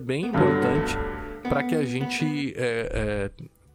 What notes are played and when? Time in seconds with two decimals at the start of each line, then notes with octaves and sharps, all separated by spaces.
0.23 B3
0.33 G2 D3 F#3 A3
0.47 B3
0.62 B3
0.75 A3
1.45 B3
2.01 B3
2.20 B3